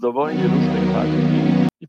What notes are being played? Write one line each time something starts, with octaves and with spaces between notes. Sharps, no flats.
D#2 D#3 F#3 B3
A#3
B3
B3
C#4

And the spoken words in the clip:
dowolnie różnych partii i